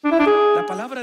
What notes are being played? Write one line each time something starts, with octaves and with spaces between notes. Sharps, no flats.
D4
E4
D4
G#4